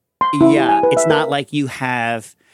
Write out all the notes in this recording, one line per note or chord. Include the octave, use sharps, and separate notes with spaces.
C6
E4
G4
G#5
B4
E5
A#4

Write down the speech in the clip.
yeah, it's not like you have.